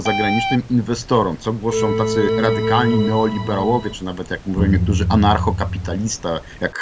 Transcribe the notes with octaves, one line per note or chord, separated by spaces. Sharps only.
G5
A2 A3 A4 B5
E2 G2 F3 F#3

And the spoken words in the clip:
zagranicznym inwestorom, co głoszą tacy radykalni neoliberałowie, czy nawet jak mówią niektórzy anarchokapitalista, jak